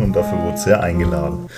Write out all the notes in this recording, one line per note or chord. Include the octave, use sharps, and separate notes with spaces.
G#3
F3